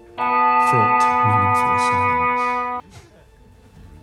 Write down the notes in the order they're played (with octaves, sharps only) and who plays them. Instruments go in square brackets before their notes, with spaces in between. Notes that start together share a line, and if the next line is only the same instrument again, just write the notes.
[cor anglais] B3 [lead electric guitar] A5